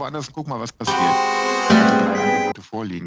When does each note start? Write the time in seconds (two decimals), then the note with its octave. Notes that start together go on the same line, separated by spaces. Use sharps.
0.87 G#3 C4 F#4 G4 C5 B5
1.26 B3 C4 G#4
1.70 G3 A3 B4
2.15 G5 B6